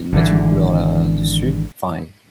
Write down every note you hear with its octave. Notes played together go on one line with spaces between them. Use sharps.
G#1 D3 E3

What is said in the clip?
ils mettent une couleur là-dessus. Enfin,